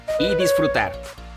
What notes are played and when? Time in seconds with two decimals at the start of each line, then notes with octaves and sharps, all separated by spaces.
0.08 D#5
0.19 B4
0.29 B4
0.40 C#5